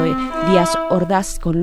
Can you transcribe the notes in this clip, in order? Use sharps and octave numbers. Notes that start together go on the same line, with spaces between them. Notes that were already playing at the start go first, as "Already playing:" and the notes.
Already playing: C4
E4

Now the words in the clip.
de Díaz Ordaz con